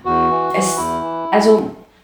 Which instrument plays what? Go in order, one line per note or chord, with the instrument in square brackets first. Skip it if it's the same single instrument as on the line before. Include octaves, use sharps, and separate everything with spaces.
[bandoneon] E2 F#4
E3
E3
E2 E4
E3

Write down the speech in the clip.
Es, also